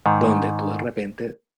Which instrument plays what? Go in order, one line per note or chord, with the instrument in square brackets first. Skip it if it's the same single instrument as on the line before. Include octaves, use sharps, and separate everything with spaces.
[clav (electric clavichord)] G#2 D#3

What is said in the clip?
donde tú de repente